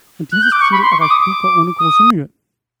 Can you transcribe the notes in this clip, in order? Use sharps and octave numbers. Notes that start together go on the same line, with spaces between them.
F#6
G6
D6
C#6
B5
C6
C#6
D6
D#6
D6
D#6